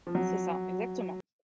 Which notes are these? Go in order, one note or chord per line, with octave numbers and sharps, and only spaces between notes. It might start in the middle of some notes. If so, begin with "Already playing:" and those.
F3
F#3